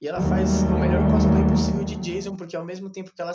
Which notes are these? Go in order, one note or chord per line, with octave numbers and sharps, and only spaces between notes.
D#2 F#3 G3 A3